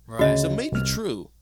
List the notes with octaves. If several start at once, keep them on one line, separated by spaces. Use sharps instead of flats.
D2 C#3 F#4 D#5
C2 F6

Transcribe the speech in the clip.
Right. So it may be true.